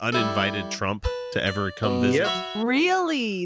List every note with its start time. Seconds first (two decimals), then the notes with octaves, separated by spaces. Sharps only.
0.12 G3 E4 A4
1.04 B4 A5
1.47 D5
1.83 B2
2.24 F#4 C#5 E5 B5 C#6